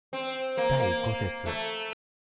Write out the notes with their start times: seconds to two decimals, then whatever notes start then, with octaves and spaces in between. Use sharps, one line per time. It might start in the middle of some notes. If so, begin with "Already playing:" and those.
0.13 C4
0.57 A#3
0.80 A#3
1.46 A3